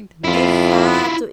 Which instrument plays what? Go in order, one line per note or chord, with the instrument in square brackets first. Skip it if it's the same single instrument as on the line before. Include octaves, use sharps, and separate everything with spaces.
[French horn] F2 [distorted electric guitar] E4 F4